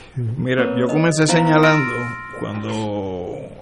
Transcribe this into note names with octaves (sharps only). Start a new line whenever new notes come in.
A#3 C4 A#4 B4 C#5
D#5
B3 D#4 E4 C5 F5 A#5
C6 E6 F6 A6 A#6 D7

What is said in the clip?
Mira, yo comencé señalando cuando